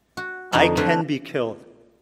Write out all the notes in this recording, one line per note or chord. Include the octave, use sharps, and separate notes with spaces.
F#4
F2 D3 D#4 C#5 A5
D3 A3 E4 F4 B4 C5